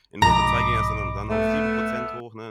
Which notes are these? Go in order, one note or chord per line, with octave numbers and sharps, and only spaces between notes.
B1 G#2 F3 D#5 A#5 B5 D6
A3 B3 E5